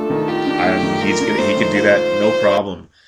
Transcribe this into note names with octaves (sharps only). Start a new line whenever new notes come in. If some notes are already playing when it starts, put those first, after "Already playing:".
Already playing: A3 D4 F4 A4
D#3
F4 G4
D4
A3
D#3
F4 A#4
D4
A3 C5
D#3
F4 C5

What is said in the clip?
And he's gonna he can do that no problem.